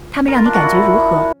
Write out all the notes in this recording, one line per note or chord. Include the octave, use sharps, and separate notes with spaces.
A#4
F4
D4
F#4
E4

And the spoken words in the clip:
他们让你感觉如何？